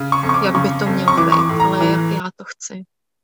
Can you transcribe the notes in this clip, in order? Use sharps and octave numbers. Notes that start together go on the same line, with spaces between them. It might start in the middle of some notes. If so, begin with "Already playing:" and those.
Already playing: C#3
C#6
F2
C#6
D6
C#3 C#6
F2
C#6
E3 D6
C#6
D6
A2
A#5
E3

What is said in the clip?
jak by to mělo být, ale jak já to chci.